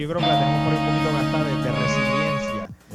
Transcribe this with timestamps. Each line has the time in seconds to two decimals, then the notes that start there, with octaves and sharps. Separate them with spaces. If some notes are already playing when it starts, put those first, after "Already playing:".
0.19 D2 C#4 D#4 F5
1.71 G#3 C#5